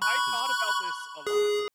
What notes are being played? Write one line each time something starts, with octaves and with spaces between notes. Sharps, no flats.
B5 C#6 F#6
G#4